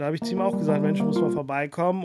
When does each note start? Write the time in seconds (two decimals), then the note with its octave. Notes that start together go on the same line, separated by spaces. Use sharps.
0.22 A#3
0.37 A#3
0.53 G3
0.69 G3
0.84 G3
1.00 A#3
1.16 F4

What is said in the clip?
da habe ich zu ihm auch gesagt, Mensch, muss mal vorbeikommen